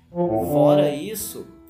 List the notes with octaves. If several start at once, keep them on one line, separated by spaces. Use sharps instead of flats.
F3
A2
F2
D3